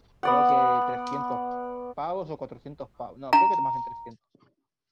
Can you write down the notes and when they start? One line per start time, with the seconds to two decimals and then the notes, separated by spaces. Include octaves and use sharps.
0.23 B3 D5 F#5
3.33 A#5